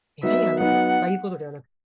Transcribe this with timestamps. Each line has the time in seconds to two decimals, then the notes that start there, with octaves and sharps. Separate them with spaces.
0.23 F#3 B3 D#4 E5
0.60 F#3 B3 D#4 F#5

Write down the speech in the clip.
え、何あの子とかいうことではなく